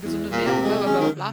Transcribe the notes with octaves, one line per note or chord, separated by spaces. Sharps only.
E2
A#2
C3
G#3
C#4
D#3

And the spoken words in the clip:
gesunde Ernährung, bla bla bla bla bla.